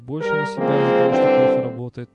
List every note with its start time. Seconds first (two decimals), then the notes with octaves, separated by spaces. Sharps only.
0.20 G3 A#4
0.57 C#3 F3 G#3 A#3 C4
1.09 D3 E3 G3 C4